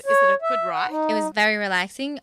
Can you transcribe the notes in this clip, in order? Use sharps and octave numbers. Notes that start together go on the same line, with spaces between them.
C#5
E5
F#5
D#4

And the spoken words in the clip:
it is it a good ride? It was very relaxing.